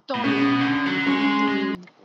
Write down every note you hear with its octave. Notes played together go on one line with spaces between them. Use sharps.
A2
B2 C#4
C#3
D3
F#3
G#3 C#4
G#3